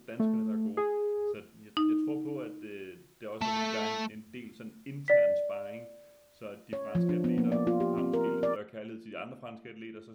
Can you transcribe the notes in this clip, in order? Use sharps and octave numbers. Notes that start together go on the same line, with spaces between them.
A3
G#4
D#4
A3 A4
D5 B6
C#5
F3
D4
B3
A#3
D5
F4
G4
C4
A#4
D5